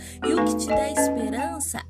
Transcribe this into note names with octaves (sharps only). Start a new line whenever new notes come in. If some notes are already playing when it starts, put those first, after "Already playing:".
B3 C4 D#4 F#4 A4
A3 D#4 B4 F5 G#5 C#6
A4 D#5 G#5
C#4 B4 C#5 D#5 A5
C4
G#5 A5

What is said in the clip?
E o que te dá esperança